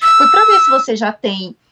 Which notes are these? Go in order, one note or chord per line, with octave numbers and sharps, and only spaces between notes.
E6